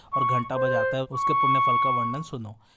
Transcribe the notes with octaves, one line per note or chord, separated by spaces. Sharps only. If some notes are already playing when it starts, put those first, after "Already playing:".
C#6
C5
C#6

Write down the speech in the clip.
और घंटा बजाता है, उसके पुण्य फल का वर्णन सुनो।